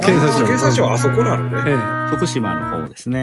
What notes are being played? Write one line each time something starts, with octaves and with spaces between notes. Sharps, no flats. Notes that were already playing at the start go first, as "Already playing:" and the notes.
Already playing: A#2
D#4
B2
C#4
E4
C#4
B2 D#4
A#2 D#4
E4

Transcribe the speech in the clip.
検察庁察庁はあそこなのね。ええ。福島の方ですね。